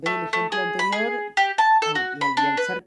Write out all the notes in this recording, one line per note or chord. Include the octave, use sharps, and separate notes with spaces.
A3
A3
G#4
B5
G#4
G4
A5
A4
F#4
B5
D4
B4